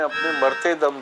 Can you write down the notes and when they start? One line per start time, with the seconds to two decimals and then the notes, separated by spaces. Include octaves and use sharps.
0.11 A#4 A#5 E6 G6 G#6 A#6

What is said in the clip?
अपने मरते दम